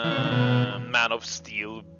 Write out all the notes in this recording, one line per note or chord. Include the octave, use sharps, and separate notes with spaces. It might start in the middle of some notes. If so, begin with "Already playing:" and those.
E3
C#4
C3
D#3
B2